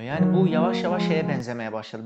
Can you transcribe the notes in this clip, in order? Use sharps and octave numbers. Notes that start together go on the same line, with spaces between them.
D#3 F#3
F#3 A#3
F3 G#3